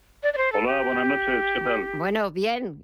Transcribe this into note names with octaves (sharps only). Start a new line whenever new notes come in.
D5
D5
C5
A4
G4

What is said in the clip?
Hola, buenas noches. ¿Qué tal? Bueno, bien.